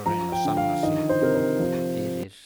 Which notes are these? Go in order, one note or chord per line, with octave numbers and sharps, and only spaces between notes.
F3 A#5
G5
D3
F5
D#3 D#5
C5
C3 A#4
C5
F3